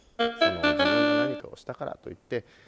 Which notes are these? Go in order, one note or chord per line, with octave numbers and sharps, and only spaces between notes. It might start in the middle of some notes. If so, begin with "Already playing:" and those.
A#3
E4
D4
C#4
D4